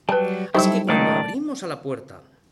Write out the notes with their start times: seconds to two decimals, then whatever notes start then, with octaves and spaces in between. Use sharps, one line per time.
0.09 F#3 G3 B4 G5 A5
0.54 F#3 G3 D#4 E4 G4 A4 C5
0.89 C#2 D#3 A3 D5 A5